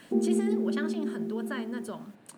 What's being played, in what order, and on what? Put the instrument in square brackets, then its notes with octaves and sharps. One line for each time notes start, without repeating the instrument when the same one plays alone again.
[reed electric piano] A3 A#3 F4 G4